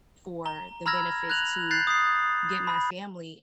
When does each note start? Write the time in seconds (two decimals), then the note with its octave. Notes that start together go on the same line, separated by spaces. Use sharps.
0.45 A#5 G7
0.86 A#5 B5 E6 F6 G#6 A#6
1.30 F#6 G#6 F7 F#7
1.71 F#6 G6 A6 C7
1.87 D#6 C7
2.67 B5